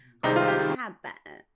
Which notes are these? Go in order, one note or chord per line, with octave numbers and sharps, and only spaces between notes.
C2 C3 D#3 G#3 C4 D#4
F4
G4
D#3